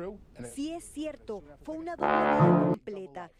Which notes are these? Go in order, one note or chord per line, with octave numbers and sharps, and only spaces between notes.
D2
D3 D#3 F3